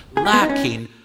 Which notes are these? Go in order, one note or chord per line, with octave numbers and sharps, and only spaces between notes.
G#4
G4
B3
D#4
C#4